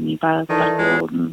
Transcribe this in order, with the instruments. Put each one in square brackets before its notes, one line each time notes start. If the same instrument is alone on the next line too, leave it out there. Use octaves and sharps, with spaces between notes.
[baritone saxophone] D#3 [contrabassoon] E3 [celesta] A4 D5 A5
[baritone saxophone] G#3 [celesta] F4 B4 C#5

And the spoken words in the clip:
mi bardzo,